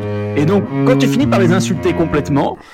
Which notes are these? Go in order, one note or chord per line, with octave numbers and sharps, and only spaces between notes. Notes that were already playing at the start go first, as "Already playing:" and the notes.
Already playing: G#2
C#3
A#2
F2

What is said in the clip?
et donc quand tu finis par les insulter complètement